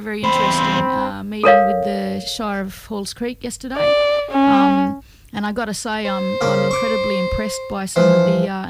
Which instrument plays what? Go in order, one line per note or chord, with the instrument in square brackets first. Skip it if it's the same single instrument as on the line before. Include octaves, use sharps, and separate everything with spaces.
[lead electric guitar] E2 C5 [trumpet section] C4 [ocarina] B5
[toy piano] A4 A#4 C#5 F5
[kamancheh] D5
C#4
[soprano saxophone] C5
[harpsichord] C#3 A#3
C#6 D6
[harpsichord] E3 F3 [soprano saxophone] C5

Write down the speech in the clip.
very interesting uh, meeting with the Shire of Halls Creek yesterday. Um, and I got to say, I'm I'm incredibly impressed by some of the uh,